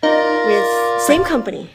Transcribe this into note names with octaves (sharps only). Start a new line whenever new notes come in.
D#4 F4 A#4 D5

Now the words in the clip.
with same company.